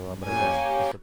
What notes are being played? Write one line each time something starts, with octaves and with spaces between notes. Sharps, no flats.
A#3 C#4 G4 G#5